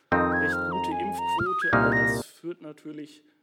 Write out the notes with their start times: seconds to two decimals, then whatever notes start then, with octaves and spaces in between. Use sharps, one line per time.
0.12 F2 D#3 C4 D#4 D#6
0.33 G#6
0.53 F6
0.72 A#5
0.92 G#5
1.19 A#5
1.39 F6
1.46 D#6
1.62 G#6
1.73 C2 A#2 A#3 D#4 F6
1.92 A#6